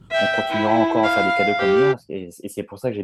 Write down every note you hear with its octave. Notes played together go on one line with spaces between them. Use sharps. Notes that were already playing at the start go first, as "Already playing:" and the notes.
E5 G5
E4
F5
G4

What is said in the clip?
on, continuera encore à faire des cadeaux comme hier, et, c'est pour ça que j'ai